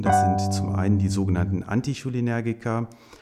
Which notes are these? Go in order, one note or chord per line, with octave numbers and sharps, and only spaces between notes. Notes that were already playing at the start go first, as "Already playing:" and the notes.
G2 F#5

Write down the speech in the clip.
Das sind zum einen die sogenannten Anticholinergika.